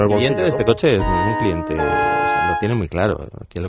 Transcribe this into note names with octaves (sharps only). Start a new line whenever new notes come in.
G#3
B3 D#4 G#4 A#5
D3 F4 F5 G#5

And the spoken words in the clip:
el bolsillo. El cliente de este coche es un cliente, lo tiene muy claro, que es lo